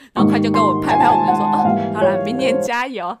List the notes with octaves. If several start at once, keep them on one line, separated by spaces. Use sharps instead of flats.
G#2 D#3 G3 A#3 C#6
C6
G#5
A5
G#5
F#5
F#5
G#2 E3 G3 A#3 F5
C#5
C5